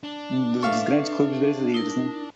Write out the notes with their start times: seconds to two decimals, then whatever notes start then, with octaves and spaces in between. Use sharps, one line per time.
0.03 D4
0.63 A4 B4 E5 F5 C#6
1.74 D#4 E4 A#4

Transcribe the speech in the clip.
dos, dos grandes clubes brasileiros, né?